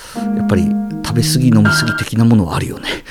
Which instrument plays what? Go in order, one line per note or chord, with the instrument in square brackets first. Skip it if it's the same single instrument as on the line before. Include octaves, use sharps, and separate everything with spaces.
[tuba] G#3 [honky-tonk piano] A#3
[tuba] D#3
[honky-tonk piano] F6 G6